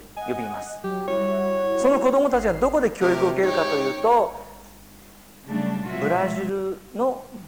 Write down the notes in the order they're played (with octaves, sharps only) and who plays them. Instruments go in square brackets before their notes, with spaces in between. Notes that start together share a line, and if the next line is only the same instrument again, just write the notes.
[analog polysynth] D#5 F#5 [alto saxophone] G#5
[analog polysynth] F#3 [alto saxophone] G4
[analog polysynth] G3 E4 F#4 [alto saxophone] C#5
[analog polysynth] G#1 C7
[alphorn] C3 [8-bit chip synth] A3 G4 A#4
[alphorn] G#2 [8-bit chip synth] D#4 [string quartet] G4 C#5
[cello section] C#3 F#3 G3 A3 D4
B2 F#3 G#3 F4 F#4 E5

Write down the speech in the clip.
呼びます。その子供たちがどこで教育を受けるかというとブラジルの